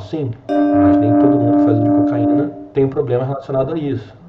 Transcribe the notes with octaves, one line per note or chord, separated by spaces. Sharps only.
D4 G4 D5 D#5 F5